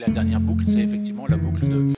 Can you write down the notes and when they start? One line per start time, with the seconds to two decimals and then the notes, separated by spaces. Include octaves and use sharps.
0.07 F1 A3
0.67 G#3
1.29 F1 D#3 E3
1.62 C#3